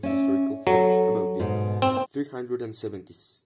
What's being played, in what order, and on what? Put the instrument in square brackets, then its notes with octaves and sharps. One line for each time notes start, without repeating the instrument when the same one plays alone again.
[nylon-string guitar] C#4 D5 E5
[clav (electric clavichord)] F#3 [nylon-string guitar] A4
[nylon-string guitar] G#2 B2
[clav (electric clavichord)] C4